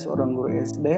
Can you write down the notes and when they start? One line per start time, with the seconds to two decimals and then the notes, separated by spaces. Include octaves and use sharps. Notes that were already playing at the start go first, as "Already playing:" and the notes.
Already playing: E3
0.15 A1
0.48 A2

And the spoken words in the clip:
seorang guru SD